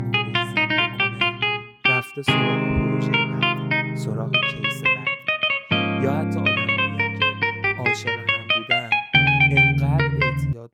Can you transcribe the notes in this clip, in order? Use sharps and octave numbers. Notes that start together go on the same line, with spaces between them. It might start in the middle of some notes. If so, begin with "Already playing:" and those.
Already playing: C2 A#2 G3
G#4
F4
D#4
D#4
F4
G4
F4
G#4
G4
C3 D#3 G#3 C4 G#4
A#4
F4
D#4
D#5
C#5
C#5
C5
C#5
D#5
D#5
C#5
G#2 F3 A#3 C#4 D#5
D#5
C#5
C#5
C5
A#4
C5
A#4
G4
G#4
A#4
C#5
D#5
F5
G#5
D#2 C#3 G5
G#5
G5
G5
A#4
C5